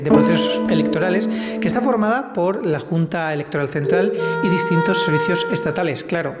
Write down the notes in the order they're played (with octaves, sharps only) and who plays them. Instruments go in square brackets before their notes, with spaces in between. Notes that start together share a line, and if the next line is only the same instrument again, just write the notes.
[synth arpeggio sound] A3 [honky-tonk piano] D4 D#4 B4
[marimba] G4 A4 A#4
[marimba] E3 [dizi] A#4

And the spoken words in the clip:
de procesos electorales, que está formada por la Junta Electoral Central y distintos servicios estatales. Claro,